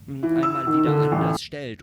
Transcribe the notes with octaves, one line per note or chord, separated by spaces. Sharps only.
E3
E6
D#3
D3
A1